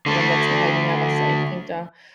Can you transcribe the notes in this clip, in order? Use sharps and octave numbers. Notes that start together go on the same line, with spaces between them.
D3 A3